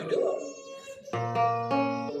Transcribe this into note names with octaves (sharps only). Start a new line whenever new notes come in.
A#2
A#3
C#4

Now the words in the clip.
who do them. But